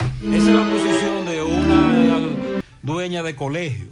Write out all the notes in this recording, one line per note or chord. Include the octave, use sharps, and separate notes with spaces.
G#3 E4 A4 C6 D#6 F#6
E4 G4 G#4 C#5 A#5
A5
D#2 D4 E4 G5 E6
A#3 C#4 B4
G3 C4